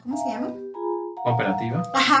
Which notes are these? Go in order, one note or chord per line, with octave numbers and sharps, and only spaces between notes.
E5 F5 G#5 A#5
B3 B4 D#5
G4
F4 G#4 G#5 A#5 B5
F5 F#5 A#5
B4 F5 D#6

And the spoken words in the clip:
¿cómo se llama? Cooperativa. Ajá,